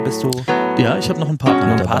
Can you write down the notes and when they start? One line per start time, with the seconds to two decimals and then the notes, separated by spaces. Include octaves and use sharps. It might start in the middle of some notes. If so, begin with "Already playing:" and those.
Already playing: A2 F#3 A3
0.48 A2 F#3 B3
1.46 B2 G#3 C#4 F#4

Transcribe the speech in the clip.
bist du Ja, ich habe noch einen Partner noch mit ein dabei.